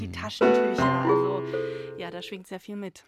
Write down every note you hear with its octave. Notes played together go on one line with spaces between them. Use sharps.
A3 B3 F#4 B4
C3 C6
E4 F4 G#4
A4 C5